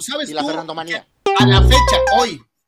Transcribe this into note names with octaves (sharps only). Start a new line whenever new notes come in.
G4
B2
B1
B5
C5
G5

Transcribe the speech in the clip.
¿Sabes y la tú? Fernando Manía. A la fecha, hoy,